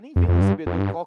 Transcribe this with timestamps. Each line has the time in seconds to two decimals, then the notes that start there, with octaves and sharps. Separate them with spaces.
0.16 F2
0.28 F2
0.41 G2
0.66 F2
0.79 G2